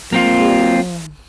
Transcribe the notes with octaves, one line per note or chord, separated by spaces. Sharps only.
A#3 C4 F4